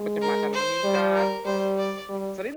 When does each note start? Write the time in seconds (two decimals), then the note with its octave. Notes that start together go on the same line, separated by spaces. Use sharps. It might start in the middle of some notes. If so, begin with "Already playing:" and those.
Already playing: G#3
0.21 A#4
0.53 C5
0.84 G3
1.14 A#4
1.46 G3 C5
1.78 D5
2.09 G3